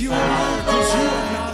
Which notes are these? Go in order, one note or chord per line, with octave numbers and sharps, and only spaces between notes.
C3 D#3 E3
C#4 E4
G#4 C#5 D#5
C#3 F#3 G#3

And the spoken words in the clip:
you a liar because you are not